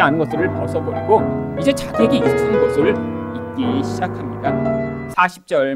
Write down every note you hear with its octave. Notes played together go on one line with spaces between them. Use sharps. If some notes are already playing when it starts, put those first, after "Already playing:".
Already playing: B1 A#2 G#3 D#5 E5
G5
G1 G2 D#3 G3 E5
E5
G5
E5
G5
E2 C#3 G#3 E5
C#5
D#5
E1 E2 C#3 E3 A#3 C#5
A#4
G#4
B4
G2 E3 A#3 B4
G#1 G#2 G3 A#3
D#2 C#3 G3 A#3 E5
E5